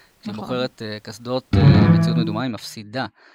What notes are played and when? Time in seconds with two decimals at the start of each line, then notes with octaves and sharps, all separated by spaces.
1.53 G2
1.60 C#3
1.67 F2
1.74 G#2
1.81 E3